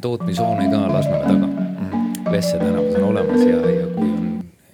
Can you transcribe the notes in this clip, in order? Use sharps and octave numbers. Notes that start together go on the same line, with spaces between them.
F3
F5
E5
G#3 C#4
E5
D3 E5
D#5
D5
D#5
G3 A#3 C#4
F#3
A#3 D4
F3 D#5
D5
A3 D4 B4
B4
G3 B4
A#4
B3 D4 A#4
B4
F3 A#4
A3 D4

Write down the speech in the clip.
tootmishoone ka Lasnamäe taga mm -hmm.. Vesse tänavas on olemas ja, ja kui on